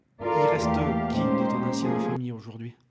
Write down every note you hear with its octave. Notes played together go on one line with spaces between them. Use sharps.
F4 A4 A#4 D5 F5
E2 A3 A#3 G4 F5
A#2 G#3 C#4 D#4 G4 C5
F3 A3 A#3 G#4